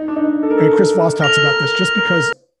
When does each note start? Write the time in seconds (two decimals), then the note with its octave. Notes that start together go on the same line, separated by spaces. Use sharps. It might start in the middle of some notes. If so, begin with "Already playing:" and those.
Already playing: D#4
0.08 D4
0.16 D#4
0.43 A4
0.50 A#4
0.58 A4
1.20 A4 F6 A#6 F7
1.45 A#4
1.97 A#4